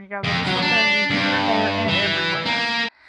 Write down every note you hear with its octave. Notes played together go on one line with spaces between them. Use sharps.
F2
F#3
D4
G2
E3
A#3